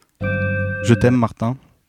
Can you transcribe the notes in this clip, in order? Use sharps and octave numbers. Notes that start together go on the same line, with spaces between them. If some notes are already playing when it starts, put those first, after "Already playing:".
G1 F#2 C5 D6
G2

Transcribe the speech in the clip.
Je t'aime, Martin,